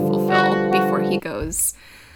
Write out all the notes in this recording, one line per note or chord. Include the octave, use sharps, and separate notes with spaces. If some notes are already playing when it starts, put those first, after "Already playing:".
Already playing: G2 D3 F3
F#4
F#4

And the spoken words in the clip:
fulfill before he goes